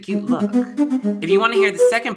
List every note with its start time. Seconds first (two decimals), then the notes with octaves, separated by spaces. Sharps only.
0.10 G#3
0.28 B3
0.40 G#3
0.53 B3
0.77 D4
0.90 C4
1.03 G#3
1.29 G4
1.54 G4
1.79 B4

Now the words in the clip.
cute look? If you want to hear the second